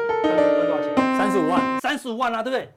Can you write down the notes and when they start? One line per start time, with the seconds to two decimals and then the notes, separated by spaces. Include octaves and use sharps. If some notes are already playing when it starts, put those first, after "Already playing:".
Already playing: A#4
0.09 A4
0.24 D#4
0.38 D4
0.97 C4
1.57 C4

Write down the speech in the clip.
赚赚赚多少钱？三十五万，三十五万啦，对不对？